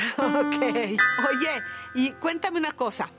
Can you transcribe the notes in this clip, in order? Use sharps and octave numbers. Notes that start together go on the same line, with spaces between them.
D4
D#6 F#6 G6 A6 B6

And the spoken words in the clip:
ok. Oye, y cuéntame una cosa.